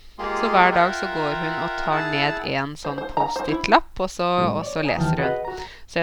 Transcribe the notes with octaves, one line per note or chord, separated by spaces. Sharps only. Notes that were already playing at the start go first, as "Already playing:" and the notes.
G#3 A#3 F4 G4 G#4 C6
F4 A#4 E5 F#5 G5
E4 G#4 F#5 A5 E6
C5
C5
A#5
C5
E4
A2 G3 G#3
C#5 D5
F5 G#5 A#5 D#6
D#2 E3 F#3 G5 A5 F6
F#4 G#4 B4 D#5 F#5
F#4 A#5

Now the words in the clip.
Så hver dag så går hun og tar ned en sånn Post-It-lapp, og, og, så leser hun. Så